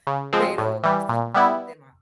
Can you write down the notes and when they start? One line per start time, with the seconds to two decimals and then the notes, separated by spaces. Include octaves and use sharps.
0.07 C#3
0.33 F3 G#3 C4
0.58 A2
0.83 E3 G3
1.09 A#2
1.34 G3 B3 E4